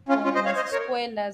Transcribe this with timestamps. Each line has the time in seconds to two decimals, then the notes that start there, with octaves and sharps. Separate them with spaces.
0.09 C#4 F4
0.24 C#4 F4
0.35 C5 D#5
0.46 C#5 F5
0.56 C5 D#5
0.72 A#4 C#5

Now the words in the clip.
con las escuelas